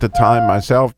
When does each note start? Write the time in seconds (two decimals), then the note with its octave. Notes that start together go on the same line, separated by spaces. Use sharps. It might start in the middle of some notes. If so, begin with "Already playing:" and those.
0.15 F5